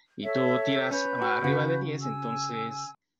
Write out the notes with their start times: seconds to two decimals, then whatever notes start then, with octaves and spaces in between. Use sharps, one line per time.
0.24 A4 C#5 E5
0.91 C#4 B4 B5 G6
1.22 F#4
1.44 C#3 F#4
2.02 G#5 E6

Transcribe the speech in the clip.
y tú tiras arriba de 10, entonces,